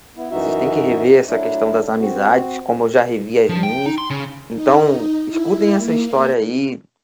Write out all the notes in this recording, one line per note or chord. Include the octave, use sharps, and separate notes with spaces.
B3 E4
F#2 E3 D#4 F#4 E5
F#3 A3 D4 E4
C4 F#4
F3
G5
D#4
C6
C#3
D#4
E4
A#3